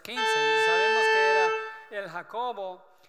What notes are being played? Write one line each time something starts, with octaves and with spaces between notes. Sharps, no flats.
A4 A5 G6